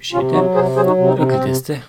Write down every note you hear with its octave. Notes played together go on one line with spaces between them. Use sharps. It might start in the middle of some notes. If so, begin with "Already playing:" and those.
C3 C#4 F4
F#3 D#4 F#4
C3 G#4 C5
F#3 G#4 C5
D#4 F#4
C3
C4 D#4
C3 C4 D#4
C4
C3